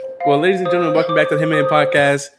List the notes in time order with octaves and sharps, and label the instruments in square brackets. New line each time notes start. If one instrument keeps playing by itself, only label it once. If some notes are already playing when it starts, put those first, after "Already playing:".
Already playing: [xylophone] C5
F5
C5 D#6
C5 D6
C5 D#6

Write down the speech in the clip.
Well, ladies and gentlemen, welcome back to the Him and Podcast.